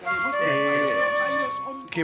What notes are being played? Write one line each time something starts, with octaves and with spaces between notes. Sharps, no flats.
F5 C#6
D5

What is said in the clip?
eh, que,